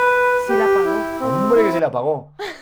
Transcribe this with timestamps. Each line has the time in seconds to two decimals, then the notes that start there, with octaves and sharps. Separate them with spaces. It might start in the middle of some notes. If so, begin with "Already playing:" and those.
Already playing: B4
0.49 G4
0.84 E4
1.20 C4
1.56 E4